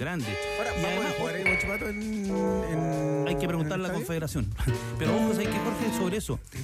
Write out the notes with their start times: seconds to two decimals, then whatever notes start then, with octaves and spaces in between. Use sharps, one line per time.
0.21 G#4 D5
1.46 C#7
2.29 E3 A3
2.73 C#3
4.68 A#2 F#4
5.05 A3 C#5 D5
5.44 E3 F3 D4
5.79 E3 A#3